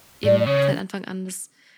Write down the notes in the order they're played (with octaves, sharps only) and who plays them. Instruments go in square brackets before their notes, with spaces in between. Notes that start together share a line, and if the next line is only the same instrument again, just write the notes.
[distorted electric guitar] A2 [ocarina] D5
[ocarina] D5
[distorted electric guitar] C#3 [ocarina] C#5